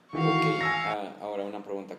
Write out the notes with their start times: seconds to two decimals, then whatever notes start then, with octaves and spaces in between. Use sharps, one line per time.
0.13 D#3 E3 F#4 F5 C#6
0.61 G#5 E6 A#6